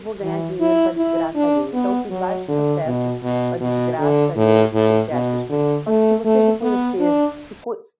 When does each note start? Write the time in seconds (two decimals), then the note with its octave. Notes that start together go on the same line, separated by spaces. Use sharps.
0.22 E3
0.60 E4
0.97 E4
1.35 D4
1.73 B3
2.10 F#3
2.48 D3
2.86 B2
3.23 B2
3.61 B2
3.98 D3
4.36 A2
4.73 A2
5.12 B2
5.49 D3
5.87 A3
6.25 A3
6.63 B3
6.99 D4